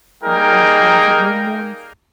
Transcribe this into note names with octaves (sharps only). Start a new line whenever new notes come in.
G3 A#3 D#4 G#4 A#4 G5